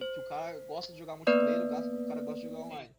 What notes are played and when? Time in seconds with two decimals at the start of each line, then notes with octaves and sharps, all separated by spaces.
0.01 C5
1.27 A#3 B3 B4 D5 D#6